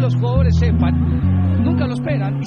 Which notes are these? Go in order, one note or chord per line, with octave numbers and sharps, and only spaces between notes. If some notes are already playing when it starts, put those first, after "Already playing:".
Already playing: B2 E3
E2
A#3
C#3 B3
A#3
B3
F#2 C#4
A#3
C#3 B3
C#3